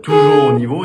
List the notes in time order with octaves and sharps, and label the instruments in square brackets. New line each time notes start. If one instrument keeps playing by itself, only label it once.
[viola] G#4